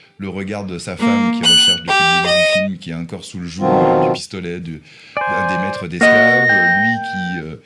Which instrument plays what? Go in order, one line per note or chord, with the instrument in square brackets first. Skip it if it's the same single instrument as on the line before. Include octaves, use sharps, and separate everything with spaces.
[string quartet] A#3
F#6
G4
D#5
[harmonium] B2 D#3 F3 F#3 C4 F4
[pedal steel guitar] C5 D5 [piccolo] G#5
[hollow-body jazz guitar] A#3 D#5 [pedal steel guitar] F#4 [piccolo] A#6
[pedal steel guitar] G5